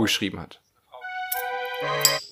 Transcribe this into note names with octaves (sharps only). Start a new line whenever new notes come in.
F#5
B4 G5
D3 C#5 D#5 C6 G6 B6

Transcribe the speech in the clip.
geschrieben hat.